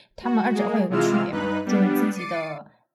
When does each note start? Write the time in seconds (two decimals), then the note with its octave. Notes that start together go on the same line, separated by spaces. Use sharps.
0.23 F#4
0.55 G#3 A#3 G#4
0.90 C3 E3 G#3 F4 E6 F6
1.31 G2 D#4 B4 F#6
1.65 G3 B3 D4
2.14 D6 A6 C7 C#7 D#7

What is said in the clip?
他们二者会有个区别嘛？就你自己的